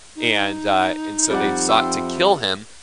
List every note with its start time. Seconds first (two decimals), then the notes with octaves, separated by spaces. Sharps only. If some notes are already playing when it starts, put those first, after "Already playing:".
0.16 D#4
1.30 F2 G3 D5 F#5
1.69 E5 G5 C6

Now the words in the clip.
and uh, and so they sought to kill him.